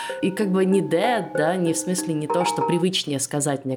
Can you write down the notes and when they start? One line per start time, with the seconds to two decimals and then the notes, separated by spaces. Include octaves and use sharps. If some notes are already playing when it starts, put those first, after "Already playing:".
Already playing: A#5
0.09 C5
0.41 D#4
0.72 D#4
1.04 C5 G#5
1.35 C5
1.66 D#4
1.98 D#4
2.30 A#4 A#5
2.40 G#5
2.46 A#5
2.61 A#4 A#5